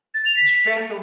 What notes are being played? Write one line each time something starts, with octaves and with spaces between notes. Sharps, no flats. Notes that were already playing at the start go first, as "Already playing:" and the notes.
A6
F7
B6